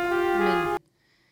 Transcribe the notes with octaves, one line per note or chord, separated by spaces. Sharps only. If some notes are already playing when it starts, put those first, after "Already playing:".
Already playing: F4
G4
G#4